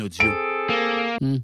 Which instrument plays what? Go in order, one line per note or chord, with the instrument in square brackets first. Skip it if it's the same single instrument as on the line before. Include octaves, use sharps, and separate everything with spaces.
[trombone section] C4 G#4 A4 [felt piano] D7
[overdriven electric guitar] A#3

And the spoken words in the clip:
audio. Hmm.